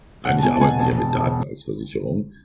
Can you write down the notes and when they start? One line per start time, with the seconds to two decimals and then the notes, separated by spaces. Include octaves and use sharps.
0.25 E1 F#5
0.39 A5
0.43 B2 G#5
0.55 A5
0.61 B2 G#5
0.79 E1 A5
0.97 E1
1.15 E1